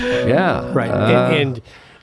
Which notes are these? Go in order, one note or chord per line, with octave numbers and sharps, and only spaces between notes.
B4
B2 C#5
F#3 C#4
B2
F#3 C#4
B2 C#5
F#3 C#4